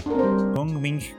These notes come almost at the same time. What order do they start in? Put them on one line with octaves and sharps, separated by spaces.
D4 A#4 C4 C5 G3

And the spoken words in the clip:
Kong Ming,